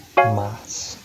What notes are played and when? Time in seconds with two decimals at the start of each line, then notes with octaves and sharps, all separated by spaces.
0.17 F#4 C#5 F5 G#5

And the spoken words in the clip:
más.